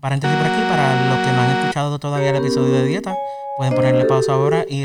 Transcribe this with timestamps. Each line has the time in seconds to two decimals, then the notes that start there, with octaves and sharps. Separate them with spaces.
0.24 F#3 A#3 F#4
2.16 G4 C#5 A#5
2.37 B3 C#4 G4 A#4
3.10 C#5 G#5
3.71 A#3 D4 C5 D#5
4.01 F#4 G4 A4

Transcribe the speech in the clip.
paréntesis por aquí, para los que no han escuchado todavía el episodio de dieta, pueden ponerle pausa ahora y